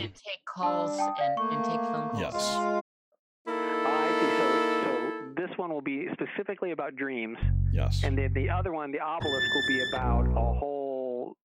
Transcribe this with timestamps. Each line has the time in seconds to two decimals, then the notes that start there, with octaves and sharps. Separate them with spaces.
0.63 G3 D4 A5 E6
0.98 G5 A5 D#6
1.18 D5 F5
1.37 A3 A#3 C#6
2.33 G#3 F4 F5
3.48 A#3 D#4 E4 A4
7.42 F#1
9.24 A6
10.01 B1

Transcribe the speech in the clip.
and take calls and and take phone calls. Yes. Ah, I see. So so this one will be specifically about dreams. Yes. And then the other one, the obelisk, will be about a whole